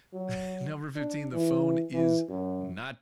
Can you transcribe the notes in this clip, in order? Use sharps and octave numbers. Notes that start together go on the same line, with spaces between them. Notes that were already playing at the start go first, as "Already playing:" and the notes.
F#3
D4
E3
E3
F#2